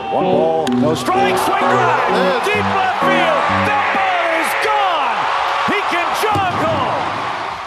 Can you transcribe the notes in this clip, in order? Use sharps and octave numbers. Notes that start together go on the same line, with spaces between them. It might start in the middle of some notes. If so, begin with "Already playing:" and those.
Already playing: G4
F#3 B3
B2
F#3 B3
B2 C#5
B4
A4
B4
F#3 B3
G2
E3 B3 C#5
F#5
E5
D5
G2 C#5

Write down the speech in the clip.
One ball, no strike. Swing drive. Deep left field. That ball is gone. He can jog home.